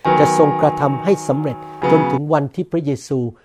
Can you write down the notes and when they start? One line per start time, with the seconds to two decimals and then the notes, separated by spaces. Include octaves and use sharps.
0.05 D#3 F#3 B3 G#5
1.82 C#3 F#3 B3 G#5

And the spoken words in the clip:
จะทรงกระทำให้สำเร็จจนถึงวันที่พระเยซู